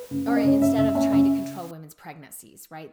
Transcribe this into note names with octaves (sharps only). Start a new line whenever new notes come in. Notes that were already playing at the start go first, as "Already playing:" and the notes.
Already playing: B4
C#3
C#4
D#5
C#3 C#5
C#3 E5
C#3 E5
C#4 E5
C#3 E5